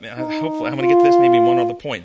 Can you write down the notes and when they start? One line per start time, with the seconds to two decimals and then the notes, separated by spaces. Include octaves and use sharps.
0.19 D#4
0.81 F4